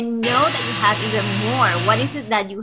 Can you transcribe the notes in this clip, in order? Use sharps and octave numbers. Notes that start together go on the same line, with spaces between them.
A#2 E3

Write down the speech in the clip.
know yes. that you have even more. What is it that you